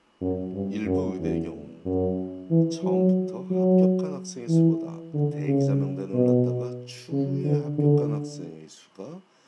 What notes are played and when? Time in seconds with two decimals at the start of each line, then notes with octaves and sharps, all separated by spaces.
0.21 F#2
0.54 G2
0.86 F#2
1.19 E2
1.85 F#2
2.51 E3
2.83 F#3
3.50 F#3
4.48 E3
5.14 D3
5.47 C#3
6.14 B2
7.12 C#3
7.44 D3
7.78 D3